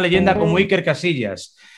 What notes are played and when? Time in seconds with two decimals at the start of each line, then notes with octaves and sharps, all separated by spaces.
0.14 F2 D3 F3
0.35 G#3